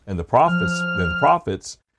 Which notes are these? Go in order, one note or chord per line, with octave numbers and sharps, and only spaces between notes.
F3 F6